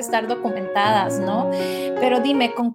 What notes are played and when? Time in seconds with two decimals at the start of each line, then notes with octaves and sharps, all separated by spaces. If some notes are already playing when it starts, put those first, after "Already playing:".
Already playing: A#3
0.09 F#4
0.28 F#4
0.47 C#5
0.65 C#5
0.85 A#2
1.04 C#4
1.22 F#3
1.41 C#4
1.59 F#4
1.78 C#4
1.96 G#4
2.16 C#5
2.34 A#4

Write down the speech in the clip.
estar documentadas, ¿no? Pero dime, ¿con